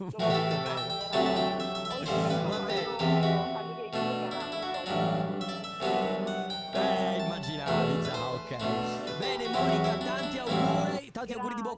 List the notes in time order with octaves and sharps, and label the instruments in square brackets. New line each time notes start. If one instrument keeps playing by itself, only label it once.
[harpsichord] A2 E3 A3 F#4
G4
A4
A4
E5
G5
G5
B5
D2 C3 F#3 A3 D4 A5
A5
G5
E5
E5
E5
D5
A1 G2 D3 C5
B4
B4
G4
A4
E2 C3 E3 G4
F#4
B2 A3 D4
E4
D4
E4
F#4
D4
A1 G2 F#3 D4
E5
D5
E5
C2 C3 F#3 B3 D4
F#5
G5
C2 C3 F#3
A5
A5
E2 B2 A3 D4
B4
C5
B2 A3 D4
B4
G4
F#4
E2 C3 F#3 E4
F#4
E4
D4
E4
D4
A1 G2 F#3 C4 E4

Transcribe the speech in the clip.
Molto bene. veramente. Ho intuito quando, quando mi hai detto che era Radio Company e solo lui poteva fare una cosa. Eh, immaginavi già, ok. Bene, Monica, esatto. tanti auguri, tanti auguri di buon Grazie.